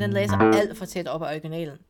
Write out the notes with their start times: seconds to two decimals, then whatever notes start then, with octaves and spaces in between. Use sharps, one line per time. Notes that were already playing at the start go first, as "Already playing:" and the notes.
Already playing: A2
0.29 G2
0.40 A2